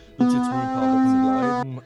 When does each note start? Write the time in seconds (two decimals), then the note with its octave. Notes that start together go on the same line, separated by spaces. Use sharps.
0.20 B3
0.52 C4
0.81 C4
1.42 B3